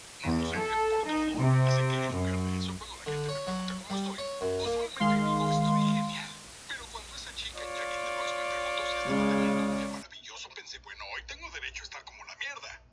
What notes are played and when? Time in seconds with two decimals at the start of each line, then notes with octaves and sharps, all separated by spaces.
0.25 E2
0.59 A4
1.06 D#4
1.38 C3
2.13 F#2
3.06 D3
3.29 C#5
3.47 F#3
3.90 G3
4.18 C#5
4.41 F#2
4.66 A#3
5.00 D#3 G#3 F5 C6
7.56 F4 C#5 D5
9.06 C#3 G#3